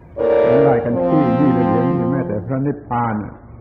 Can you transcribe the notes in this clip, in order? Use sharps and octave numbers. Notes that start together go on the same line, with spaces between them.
D2 A2 A#3 A#4 C#5 D5
F3 C4